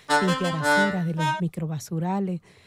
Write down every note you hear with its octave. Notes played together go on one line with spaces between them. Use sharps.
D3 D4
C4
C4
D3 D4
D#4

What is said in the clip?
limpiar aceras de los microbasurales.